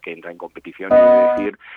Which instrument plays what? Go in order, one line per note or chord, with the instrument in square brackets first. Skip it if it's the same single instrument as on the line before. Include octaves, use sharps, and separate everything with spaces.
[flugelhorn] B3 [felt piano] D#5